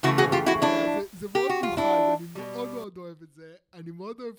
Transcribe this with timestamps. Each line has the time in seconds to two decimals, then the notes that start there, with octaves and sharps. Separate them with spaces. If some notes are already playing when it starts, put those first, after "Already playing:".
0.03 C#3 E3 A3 E4 F#4
0.18 F#4 G#4
0.32 F4 G4
0.46 E4 F#4
0.62 D4 E4
1.35 G4
1.49 F#4
1.63 F4
1.77 D4 E4
2.35 B2 G3